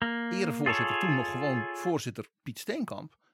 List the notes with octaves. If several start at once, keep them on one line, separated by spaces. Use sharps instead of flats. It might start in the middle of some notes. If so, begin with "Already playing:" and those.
A#3
F4 G#4 A4 C#5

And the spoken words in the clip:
erevoorzitter, toen nog gewoon voorzitter Piet Steenkamp.